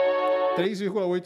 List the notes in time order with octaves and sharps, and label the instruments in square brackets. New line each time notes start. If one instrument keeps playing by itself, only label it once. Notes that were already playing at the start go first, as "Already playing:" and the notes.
Already playing: [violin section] D#4 F#4 A4 C#5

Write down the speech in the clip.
3,8